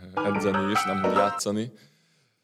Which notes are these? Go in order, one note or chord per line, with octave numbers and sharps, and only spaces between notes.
D#3 B4 G#5 D6 F6
A#1 A4 D7
C#5 A#5 D#6 E6 F#6 G6
F#5 G5 E6 B6 C#7 D7
A3 B3 D4 F#4 A#4 D#5
C5 F5 A#5 E6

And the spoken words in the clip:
edzeni is, nem hogy játszani.